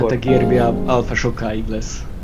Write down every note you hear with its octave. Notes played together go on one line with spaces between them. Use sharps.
F#2 D#3 G#3 C4 F5